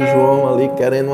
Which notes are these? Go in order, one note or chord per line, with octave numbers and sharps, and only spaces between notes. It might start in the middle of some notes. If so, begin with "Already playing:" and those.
Already playing: C#4